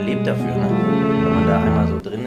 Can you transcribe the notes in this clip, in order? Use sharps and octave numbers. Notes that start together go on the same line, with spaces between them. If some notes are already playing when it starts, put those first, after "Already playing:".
Already playing: G3 G#3
B2
B2
B2
G3
F3 A3
C#3
C#3
E2
E2
E2
E2